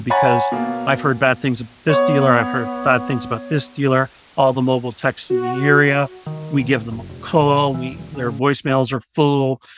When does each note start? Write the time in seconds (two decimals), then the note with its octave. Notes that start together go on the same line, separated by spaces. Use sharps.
0.10 C#5 F#5 G#5 A#5 B5 A6
0.52 B2 A#3
1.89 B3 C#5 C#6
5.30 F#4
6.26 D#3
6.59 C#2
6.91 F#1
7.09 E1
7.40 A#1
7.74 E3
7.90 E1
8.15 C#3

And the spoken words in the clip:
Because I've heard bad things about this dealer. I've heard bad things about this dealer, all the mobile techs in the area. We give them a call. We, their voicemails are full.